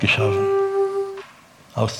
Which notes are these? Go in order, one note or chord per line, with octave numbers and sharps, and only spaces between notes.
G4